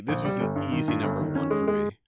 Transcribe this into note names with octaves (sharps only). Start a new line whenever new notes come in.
A#1
G3
G1
G2
D#3
G2
G1
D#3
C#4
G#3
G#3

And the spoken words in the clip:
This was an easy number one for me.